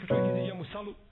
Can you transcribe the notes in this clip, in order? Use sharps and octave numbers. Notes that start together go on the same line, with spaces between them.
B2 F#3 B4 C#5